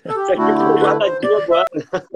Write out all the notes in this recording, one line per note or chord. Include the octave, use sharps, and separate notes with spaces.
A4
G4
D3 A3 E4 F#4
G4
B4
C5
D5
E5